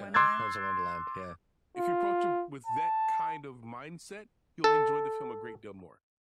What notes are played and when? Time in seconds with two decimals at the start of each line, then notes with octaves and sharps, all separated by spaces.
0.14 C6 D6 E6 F#6 G#6 A6
1.77 F4
2.66 A5
4.64 A4